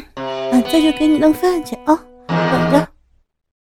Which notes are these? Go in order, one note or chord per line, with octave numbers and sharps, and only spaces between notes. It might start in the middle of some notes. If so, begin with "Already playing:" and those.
C3
B3
E2 G#2 D#3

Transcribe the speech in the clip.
俺这就给你弄饭去啊，等着。”